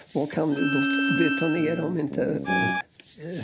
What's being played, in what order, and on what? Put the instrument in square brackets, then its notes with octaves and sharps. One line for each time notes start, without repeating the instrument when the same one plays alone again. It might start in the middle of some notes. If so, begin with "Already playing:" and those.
[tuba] C#4 [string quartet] E6 G6
[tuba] A#1
C#2
[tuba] F#2 [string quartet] G#5 D6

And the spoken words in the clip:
vad kan det detonera om inte äh,